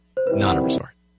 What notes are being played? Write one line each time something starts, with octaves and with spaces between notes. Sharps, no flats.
C5
C3 D#3 G3 C4 E4 B4
F#5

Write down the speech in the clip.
not a resort.